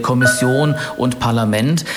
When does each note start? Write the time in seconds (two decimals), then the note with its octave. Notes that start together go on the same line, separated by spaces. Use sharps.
0.21 D#5 F#6